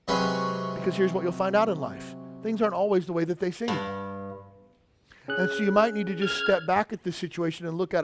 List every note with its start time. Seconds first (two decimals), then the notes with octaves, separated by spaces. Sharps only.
0.08 C3 F#3 G#3 C#4 G#4 B4
3.68 G2
5.28 C#4 G#4 F#6
6.22 F6 G#6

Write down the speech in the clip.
Because here's what you'll find out in life things aren't always the way that they seem. And so you might need to just step back at this situation and look at